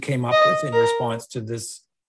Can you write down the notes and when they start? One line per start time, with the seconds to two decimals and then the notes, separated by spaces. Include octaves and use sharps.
0.32 D#5
0.73 A#4